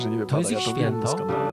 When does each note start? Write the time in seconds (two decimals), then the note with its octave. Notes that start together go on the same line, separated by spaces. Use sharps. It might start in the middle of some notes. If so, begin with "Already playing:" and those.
Already playing: F#3 B3 E4
0.52 F#4
0.91 A4
1.29 C#3 G3 D4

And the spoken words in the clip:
że nie wypada, to jest ich ja to święto, doskonale.